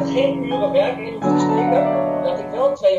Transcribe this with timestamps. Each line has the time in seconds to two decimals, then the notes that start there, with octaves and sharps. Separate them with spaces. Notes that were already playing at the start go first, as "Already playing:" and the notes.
Already playing: F#2 C#3 E3 A#5
0.51 G#5
1.22 D3 F#3 B3 D4 G#5
1.31 A5
1.40 A#5
1.49 A5
1.58 F#5
1.67 F5
1.75 E5
1.85 D5
1.93 C#5
2.06 D#5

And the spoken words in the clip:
er geen uren werk in hoef te steken, maar dat ik wel twee